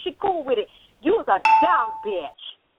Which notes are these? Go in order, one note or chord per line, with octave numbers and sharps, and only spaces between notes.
A5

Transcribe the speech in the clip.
She cool with it. You was a dumb bitch.